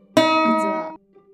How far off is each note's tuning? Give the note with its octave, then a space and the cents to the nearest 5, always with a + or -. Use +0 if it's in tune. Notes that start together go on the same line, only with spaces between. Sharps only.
D#4 +35